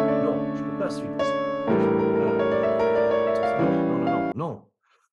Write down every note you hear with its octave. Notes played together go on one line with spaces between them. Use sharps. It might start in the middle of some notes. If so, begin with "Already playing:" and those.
Already playing: D3 A3 C#4 C#5 E5
D5
C#5
A2 E3 G3 D4 A#4
A#4
A#4
A#4
A#4
C#5
D5
E5
A#4
D5
C#5
E5
F5
E3 G3 C#4
F5